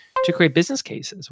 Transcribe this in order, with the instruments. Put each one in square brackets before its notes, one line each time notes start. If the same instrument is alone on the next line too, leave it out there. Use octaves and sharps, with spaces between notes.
[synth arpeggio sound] C5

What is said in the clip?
to create business cases.